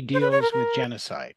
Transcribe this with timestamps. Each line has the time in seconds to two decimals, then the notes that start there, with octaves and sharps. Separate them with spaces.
0.13 C5
0.20 B4
0.31 C#5
0.41 A#4
0.52 A#4